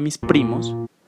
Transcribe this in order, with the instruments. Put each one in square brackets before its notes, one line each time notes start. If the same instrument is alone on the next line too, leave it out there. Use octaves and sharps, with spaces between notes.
[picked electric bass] A#2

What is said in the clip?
mis primos,